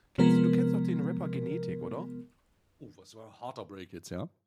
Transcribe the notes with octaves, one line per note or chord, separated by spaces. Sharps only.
C3 F3 G#3 B3 A#4